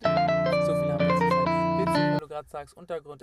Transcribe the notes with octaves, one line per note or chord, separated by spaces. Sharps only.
F2 D3 F3 E5
F5
E5
C5
D5
F2 D3 F3 D5
C5
A#4
C5
E4
E4
D3 F3 D4